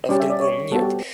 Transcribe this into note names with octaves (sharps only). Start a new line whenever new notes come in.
G3 C#4 G4 D5
E5
D5
C#5
G3 B3 F#4 A4
G4